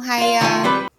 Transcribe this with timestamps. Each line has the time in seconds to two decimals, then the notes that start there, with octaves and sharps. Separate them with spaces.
0.18 F4 F5
0.41 D#3 A3 F4 A#4 G5 G#5
0.64 G3 C4 G4 B4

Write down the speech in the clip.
hay uh,